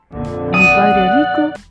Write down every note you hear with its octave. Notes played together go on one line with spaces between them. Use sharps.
F2 A#2 D3
D5 F#5 D#6